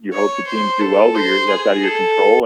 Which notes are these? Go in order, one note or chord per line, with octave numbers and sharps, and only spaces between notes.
C#5
C5
A4
C5
G#4
A4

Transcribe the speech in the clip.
you hope the teams do well, but you're, that's out of your control.